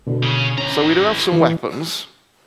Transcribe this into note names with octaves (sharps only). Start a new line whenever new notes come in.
B2 D3
C#3 C#4
E3 C#4 A#5
E3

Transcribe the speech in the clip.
So we do have some weapons,